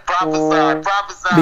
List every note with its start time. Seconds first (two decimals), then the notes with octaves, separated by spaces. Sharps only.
0.22 D#3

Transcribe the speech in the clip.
Prophesy, prophesy.